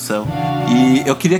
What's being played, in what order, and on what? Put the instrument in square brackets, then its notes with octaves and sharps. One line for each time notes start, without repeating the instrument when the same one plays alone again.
[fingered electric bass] C#3 E3 [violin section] D4 F#4 F5